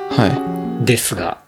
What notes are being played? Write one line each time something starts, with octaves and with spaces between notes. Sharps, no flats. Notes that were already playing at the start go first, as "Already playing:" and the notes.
Already playing: F#4 G4
C#4 G#4
C#4 F#4
F3
A#3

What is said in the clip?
はい。ですが。